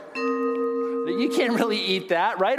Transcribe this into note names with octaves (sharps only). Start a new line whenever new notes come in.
C4 A#4 D#6